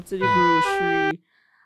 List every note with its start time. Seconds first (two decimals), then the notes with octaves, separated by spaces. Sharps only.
0.22 B4
0.65 G4